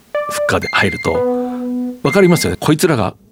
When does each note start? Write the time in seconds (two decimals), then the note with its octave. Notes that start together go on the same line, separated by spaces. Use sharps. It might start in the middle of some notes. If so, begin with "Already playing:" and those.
0.15 D5
0.63 C7
1.15 B3
2.06 C7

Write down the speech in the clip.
ッカーで入ると分かりますよね。こいつらが